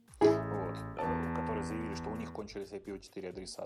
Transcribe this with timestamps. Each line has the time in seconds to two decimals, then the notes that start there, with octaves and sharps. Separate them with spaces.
0.21 A1 E4 G#4
0.99 E2 A5